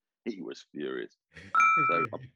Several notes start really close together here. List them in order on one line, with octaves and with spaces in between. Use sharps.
E6 F6 D7